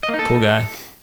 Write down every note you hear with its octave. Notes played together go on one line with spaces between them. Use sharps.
D#5
A#3
D#4
A4